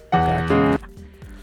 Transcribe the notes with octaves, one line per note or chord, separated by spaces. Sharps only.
E2 F#5
C#3 G#3